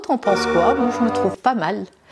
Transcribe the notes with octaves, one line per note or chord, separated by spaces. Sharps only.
D#2 F#4 A#4 D6
G2 B3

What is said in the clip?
T'en penses quoi? Moi, je me trouve pas mal.